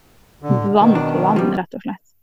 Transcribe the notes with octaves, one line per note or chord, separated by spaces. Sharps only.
D3
B2 D#3
D4
F3 G3